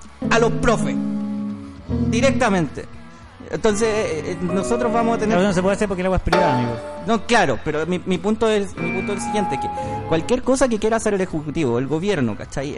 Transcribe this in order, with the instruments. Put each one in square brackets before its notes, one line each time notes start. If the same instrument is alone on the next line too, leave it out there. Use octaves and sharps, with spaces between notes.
[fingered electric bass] D#3 A3 B3 C4
G#3 C#4
E2 B2 A#3
[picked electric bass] G1 C#3 [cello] F4 G4
[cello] G3 C#4
[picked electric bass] B2 [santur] F#4 D#5
[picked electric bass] D2 C3 [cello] F#3 C#4
[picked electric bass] A#1 F2 A#2 [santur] A#4 B5
[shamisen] G#3 D4 A4
[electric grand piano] C3 A#3 [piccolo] D7
[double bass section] F2 [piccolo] G#5
[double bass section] D2 G#2 C#3 [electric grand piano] C5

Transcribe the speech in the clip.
a los profes. Directamente. Entonces, eh, eh, nosotros vamos a tener... Pero no se puede hacer porque el agua es privada, amigo. No, claro, pero mi, mi punto es mi punto es el siguiente, que cualquier cosa que quiera hacer el Ejecutivo, el Gobierno, ¿cachai?